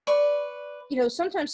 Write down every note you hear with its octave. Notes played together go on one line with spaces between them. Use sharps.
B4 D5 C#6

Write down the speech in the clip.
you know, sometimes